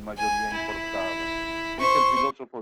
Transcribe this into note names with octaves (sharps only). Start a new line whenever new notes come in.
G#5
E4
C5 C#6